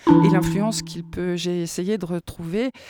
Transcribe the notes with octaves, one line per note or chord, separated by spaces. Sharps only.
E3 D4 E4